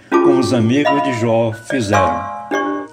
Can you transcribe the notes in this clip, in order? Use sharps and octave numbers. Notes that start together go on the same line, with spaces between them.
C#4 F4 F#4 G#4 A5 D6
D#5 F5 B5 E6
D5
D5 F5 G#5 C6 C#6 E6
D4 G4 D5 C#6